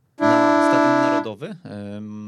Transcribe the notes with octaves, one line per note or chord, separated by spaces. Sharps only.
D4 E4